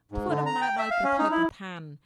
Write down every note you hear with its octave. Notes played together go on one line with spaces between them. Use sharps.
G#2
D3
A#5
G5
E5
F5
C#4
D#4
E4